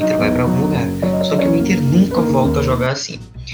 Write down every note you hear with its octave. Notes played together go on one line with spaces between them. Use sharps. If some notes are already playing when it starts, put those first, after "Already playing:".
Already playing: F#3 D#4 D#5
E2
F#3
F#1
F#3 C#5
D#5
C#5
F#3 D#5
C#4 C#5
F#1 A#3 A#4
F#2
B4
D#3 A#3 A#4
D#2